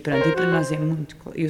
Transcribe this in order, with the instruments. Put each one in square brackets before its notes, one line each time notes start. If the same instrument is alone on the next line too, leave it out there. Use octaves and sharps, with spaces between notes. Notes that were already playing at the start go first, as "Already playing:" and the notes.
[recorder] A#4 [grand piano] C#5
[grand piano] C5
[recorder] F#4
[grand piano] C5